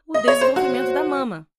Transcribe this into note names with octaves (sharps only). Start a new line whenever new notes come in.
D#5
C#5
C5
F#4